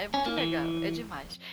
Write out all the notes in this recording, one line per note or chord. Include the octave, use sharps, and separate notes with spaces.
C#4
A#3
E3